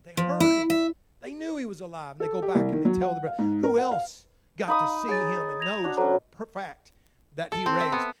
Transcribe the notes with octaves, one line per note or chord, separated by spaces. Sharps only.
F3
E4
E5
A4
G4
C2
D#3
F#3
F#5
F5
G#2
A#4
F#5
F5
D#4 F5 B5 D#6
G#4 C#5 G#5 A6
G#6 A#6 F7
D4 F#4
F#3 C#4 A4 C5 A#5
A4
C4
E5
B3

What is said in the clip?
They heard him. They knew he was alive. And they go back and they tell the brother, who else got to see him and knows for a fact that he raised?